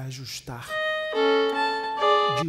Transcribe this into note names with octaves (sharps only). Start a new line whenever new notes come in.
D#5
C#4 A4
A5
G#4 D5